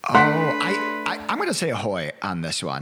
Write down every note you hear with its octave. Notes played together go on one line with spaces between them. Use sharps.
A3 D4 B4 F#5 C6 B6